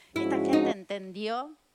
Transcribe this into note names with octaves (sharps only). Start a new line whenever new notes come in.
G#2 F3 G#3 C#4 E4 F#4
D#4